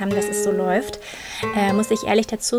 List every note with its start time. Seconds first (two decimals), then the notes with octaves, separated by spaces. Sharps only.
0.11 G#3
1.43 A3
1.69 C5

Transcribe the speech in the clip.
haben, dass es so läuft, äh, muss ich ehrlich dazu